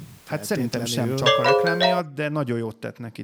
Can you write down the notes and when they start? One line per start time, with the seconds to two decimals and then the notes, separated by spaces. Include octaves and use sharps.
1.26 A4 C#5 D5 D6 C7 F#7
1.44 G#4 C5 F5 B5
1.67 G6
1.81 C#5 E5 F5 A#5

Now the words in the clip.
hát szerintem sem csak a reklám miatt, de nagyon jót tett neki.